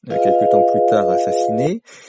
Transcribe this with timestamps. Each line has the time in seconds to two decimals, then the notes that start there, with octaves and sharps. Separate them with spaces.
0.10 F4 G#4 B4 D#5 F5